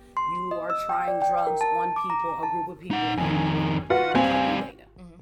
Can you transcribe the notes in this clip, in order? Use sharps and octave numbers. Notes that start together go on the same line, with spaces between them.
C6
D#5
E6
G5
D5
G5
A#4
A5
D6
A#5
A5
D#4 F#5
F2 D#3 G#5
F4 F#4 B4 F#5
G3 C4 F5 G#5